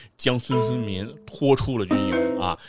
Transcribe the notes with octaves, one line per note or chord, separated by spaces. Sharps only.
G#3 A4 B5
C4 D#4
E4 B4 E5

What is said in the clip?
将孙兴民拖出了军营啊！